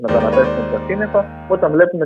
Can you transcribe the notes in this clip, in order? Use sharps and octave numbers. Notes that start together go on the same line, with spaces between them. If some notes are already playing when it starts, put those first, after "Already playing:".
D#2 D#3 G#3 C5 D5
C5 D5
B4 C#5
C5 D5